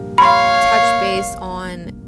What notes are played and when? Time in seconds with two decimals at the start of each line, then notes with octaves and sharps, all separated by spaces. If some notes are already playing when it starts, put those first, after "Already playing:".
0.18 C#5 F5 B5 C6